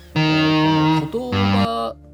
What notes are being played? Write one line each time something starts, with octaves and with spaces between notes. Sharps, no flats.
D#3
G2